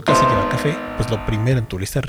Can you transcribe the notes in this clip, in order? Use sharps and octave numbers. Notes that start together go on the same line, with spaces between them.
G#1 B3 D#4 C5 E5 C6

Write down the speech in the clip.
casi lleva café, pues lo primero en tu lista de